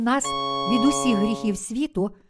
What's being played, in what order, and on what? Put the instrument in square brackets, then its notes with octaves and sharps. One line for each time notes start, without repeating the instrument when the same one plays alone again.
[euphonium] C#3 [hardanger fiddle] C#6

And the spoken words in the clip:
нас від усіх гріхів світу,